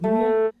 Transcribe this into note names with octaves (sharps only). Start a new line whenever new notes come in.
A3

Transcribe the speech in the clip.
dia,